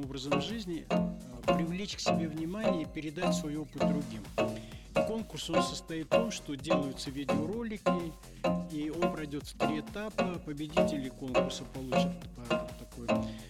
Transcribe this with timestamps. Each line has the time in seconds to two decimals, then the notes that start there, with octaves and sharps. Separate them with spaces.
0.32 C#3 F#3 A#3 C#4 F#4
0.91 C3 F3 A3 D#4
1.48 C3 F3 A#3 C#4 F4
2.07 A2 F3 A#3 D#4 F#4
2.64 D#3 F#3 C4
3.22 F3 C4 D#4
3.81 F3 A3 D#4
4.38 A2 A3 D#4 F#4
4.96 D#3 A#3 C#4
5.54 C3 F#3 C4 F4
6.12 D#3 F#3 A#3 C#4 F4
6.70 F#3 C4 D#4 F#4
7.29 A2 F#3 C4
7.86 F#3 C4 F4
8.44 F3 C4 D#4
9.02 F#3 A#3 F4
9.61 A#2 A3 C4 F4
10.19 C3 F#3 A#3 C#4
10.77 D#3 F#3 A3 D#4 F#4
11.35 C3 F#3 C4 D#4 F#4
11.92 C3 F3 A#3 C#4
12.51 D#3 A#3 F4
13.09 A2 A3 C4 D#4